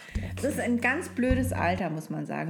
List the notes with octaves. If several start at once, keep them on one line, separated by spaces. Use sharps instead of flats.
F#2
F#2